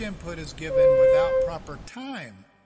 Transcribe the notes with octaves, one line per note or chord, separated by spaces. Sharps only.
C5